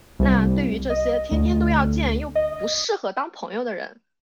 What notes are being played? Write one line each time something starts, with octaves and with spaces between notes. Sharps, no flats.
C2
D#5
D2
D#5